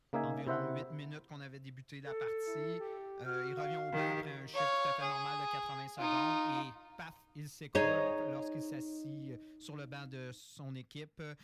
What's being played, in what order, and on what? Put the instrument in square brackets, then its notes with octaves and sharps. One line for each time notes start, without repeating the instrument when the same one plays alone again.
[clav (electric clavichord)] C#3 A#3 D#4 E5 G#5
C3 E4 C5 E5 F#5
[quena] A4
[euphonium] E4
G4
[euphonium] F#4 [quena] F6
[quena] F5
[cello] D#3 G4
[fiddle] C#5 F5
G#4
D#4 F4
[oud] D#4 G#4 C#5